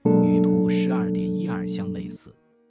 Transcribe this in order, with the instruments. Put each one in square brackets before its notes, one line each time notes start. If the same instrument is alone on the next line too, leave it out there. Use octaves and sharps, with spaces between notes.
[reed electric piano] B2 F#3 G#3 A#3 D4 A4